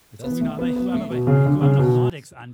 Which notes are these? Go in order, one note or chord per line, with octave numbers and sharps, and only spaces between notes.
B3
A3
B3
B3
A3
B2
C#3
D3
C#3
B2